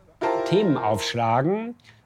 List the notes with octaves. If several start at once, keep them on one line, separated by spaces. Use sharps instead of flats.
E4 F4 G4 A#4 C5 A5